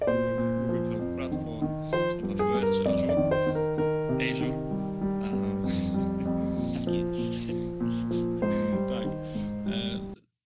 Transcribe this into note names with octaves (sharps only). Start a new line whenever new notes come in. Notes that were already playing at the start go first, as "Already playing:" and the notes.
D5
A#2 C5
A#2
F3
F2
D#3
D#3
F3 C5
G2
G#4
G2
A#4
F2 D5
D5
D#3
C5
D#3
A#4
D#3 A#4
C3
D#3
G3
G3
G2
F2
G3
F2
A#2
F3
A#2
F3
A#2
F3
G#2 C5
G3
D#3
G#2
G3